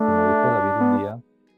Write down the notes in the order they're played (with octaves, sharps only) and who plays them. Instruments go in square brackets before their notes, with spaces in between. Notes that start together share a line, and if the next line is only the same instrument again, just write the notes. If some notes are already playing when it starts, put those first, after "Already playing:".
Already playing: [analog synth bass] A3 [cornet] D4
[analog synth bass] B3